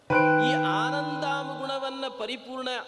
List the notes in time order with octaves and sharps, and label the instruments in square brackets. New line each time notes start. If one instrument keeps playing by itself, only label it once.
[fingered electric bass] D#3 [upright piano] B4 C5 D7 [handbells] G5 F#6